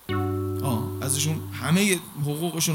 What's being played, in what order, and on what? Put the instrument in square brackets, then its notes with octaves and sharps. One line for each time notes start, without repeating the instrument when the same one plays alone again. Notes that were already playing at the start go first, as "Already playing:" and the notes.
[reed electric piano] G2 D4 E6 [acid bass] F#4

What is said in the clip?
آه ازشون همه حقوقشون